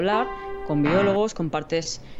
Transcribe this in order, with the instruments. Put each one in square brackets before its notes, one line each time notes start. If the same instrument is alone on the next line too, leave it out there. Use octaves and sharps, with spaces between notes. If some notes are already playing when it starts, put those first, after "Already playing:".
[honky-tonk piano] G4 [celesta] C6
[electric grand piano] B1 F2 A2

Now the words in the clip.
hablar con biólogos, con partes